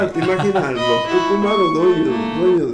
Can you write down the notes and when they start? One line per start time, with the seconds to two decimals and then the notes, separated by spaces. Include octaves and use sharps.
0.13 F#4
0.76 D#5 B5
1.07 E4 F#4
1.44 A#3 C#6
1.76 A3
2.08 A3 A#3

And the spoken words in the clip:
Boys. te imaginas, los tucumanos dueños, dueños